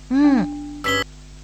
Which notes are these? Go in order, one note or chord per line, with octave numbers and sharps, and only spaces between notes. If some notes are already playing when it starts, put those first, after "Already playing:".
D4
G2 C#4 G#4 E6 B6 G7